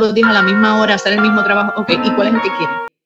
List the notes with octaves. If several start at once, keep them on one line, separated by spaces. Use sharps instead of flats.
F#4 A#4 C5 B5 F6
A4 F5 G5 D6 F6
B3 C4 D#4 A4
A#4 C#5 C#6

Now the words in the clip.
los días a la misma hora, hacer el mismo trabajo, ok, ¿y cuál es el que quiere?